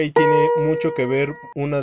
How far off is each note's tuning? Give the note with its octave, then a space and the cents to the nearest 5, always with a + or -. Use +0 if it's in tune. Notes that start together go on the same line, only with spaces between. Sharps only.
A#4 +40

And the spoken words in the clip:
ahí tiene mucho que ver una